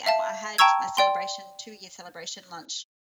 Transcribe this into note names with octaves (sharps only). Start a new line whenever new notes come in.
E5 F5 A5
G5 A5 A#5 C#6 E6 G#6
D5 G5 C6